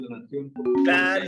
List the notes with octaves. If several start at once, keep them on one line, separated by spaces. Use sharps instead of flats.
B3
F#4
C#4